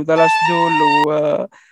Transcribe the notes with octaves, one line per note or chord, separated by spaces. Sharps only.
A5
A#5